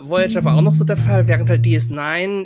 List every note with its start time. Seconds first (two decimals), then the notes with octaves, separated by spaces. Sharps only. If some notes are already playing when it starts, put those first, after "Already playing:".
0.17 A3
0.40 D#3
0.97 A#2
1.28 A#2